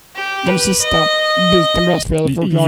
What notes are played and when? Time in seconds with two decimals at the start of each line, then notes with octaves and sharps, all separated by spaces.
0.15 G4
0.47 B4
0.81 D#5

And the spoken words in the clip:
den sista biten här spelet för att klara.